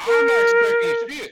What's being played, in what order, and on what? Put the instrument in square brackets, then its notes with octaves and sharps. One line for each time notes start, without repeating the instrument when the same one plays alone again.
[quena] A#4